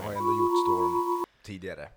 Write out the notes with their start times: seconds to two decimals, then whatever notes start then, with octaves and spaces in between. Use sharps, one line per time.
0.15 B5
0.20 F4 C#6
0.39 F4
0.50 A#5
0.58 F4 B5
0.76 F4
0.95 F4